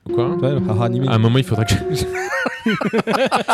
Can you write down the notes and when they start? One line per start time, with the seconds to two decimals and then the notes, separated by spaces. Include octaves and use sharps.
0.09 F4
0.27 F#3
0.58 F#3
1.54 F5
1.81 F#4